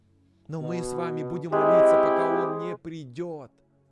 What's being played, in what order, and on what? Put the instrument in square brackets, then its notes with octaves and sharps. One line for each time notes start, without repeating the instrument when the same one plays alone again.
[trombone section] B2
[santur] G#3 [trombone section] C4 E4 G4